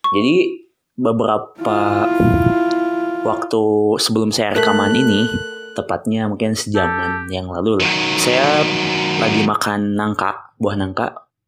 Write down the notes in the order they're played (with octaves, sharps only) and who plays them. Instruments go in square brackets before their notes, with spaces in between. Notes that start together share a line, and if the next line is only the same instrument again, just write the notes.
[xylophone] C#6
[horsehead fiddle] E4 F4
[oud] A3 [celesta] A#4 B6 F#7 [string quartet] F#6
[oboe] G4 [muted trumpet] A4
[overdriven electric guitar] D#3 F#3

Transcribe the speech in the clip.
Jadi beberapa waktu sebelum saya rekaman ini, tepatnya mungkin sejaman yang lalu lah, saya lagi makan nangka, buah nangka.